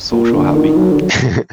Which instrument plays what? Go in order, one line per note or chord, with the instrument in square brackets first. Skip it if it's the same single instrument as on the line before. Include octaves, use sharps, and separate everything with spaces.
[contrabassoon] A#2
D3
D#3
F#3
D3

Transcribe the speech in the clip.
social huby.